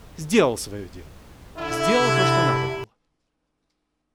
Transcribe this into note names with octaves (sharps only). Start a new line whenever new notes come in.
D3 E4
C3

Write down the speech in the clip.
сделал свое дело сделал то, что надо было.